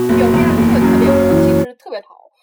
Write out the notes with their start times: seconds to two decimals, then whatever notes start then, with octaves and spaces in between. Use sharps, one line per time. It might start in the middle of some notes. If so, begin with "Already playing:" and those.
Already playing: B2
0.09 F#1
0.34 E2
0.57 F#1
0.81 F#2
1.06 F#2 C#4
1.31 E3